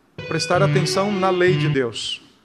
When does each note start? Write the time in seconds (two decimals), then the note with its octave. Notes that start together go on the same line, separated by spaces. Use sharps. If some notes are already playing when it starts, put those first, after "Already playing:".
0.19 B4
0.55 D3
0.80 F#4
0.95 F#5
1.11 F4
1.48 D3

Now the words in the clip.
prestar atenção na lei de Deus,